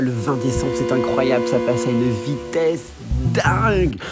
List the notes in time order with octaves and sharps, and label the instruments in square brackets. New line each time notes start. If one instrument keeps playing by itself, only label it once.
[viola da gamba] A#3 F4 B4
[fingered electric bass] C2
A#2 E3 A#3
D2 B2 B3 C4
C2 D#3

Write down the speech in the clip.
le 20 décembre, c'est incroyable, ça passe à une vitesse dingue